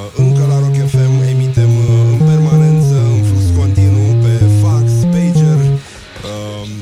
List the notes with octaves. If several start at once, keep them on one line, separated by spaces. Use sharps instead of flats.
C3
C#3
C3
A#2
A#2
D#3
D#3
C#3
A#2
G#2
G2
F2
G2
G2
G#2
A#2
G#2
A#2
F3
D#3
C#3